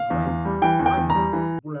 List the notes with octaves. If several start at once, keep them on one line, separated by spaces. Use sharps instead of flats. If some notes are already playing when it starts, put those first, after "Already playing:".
Already playing: F5
E2
E2
G3
E3 G5
E2
G5
E2
A#5
G3
E3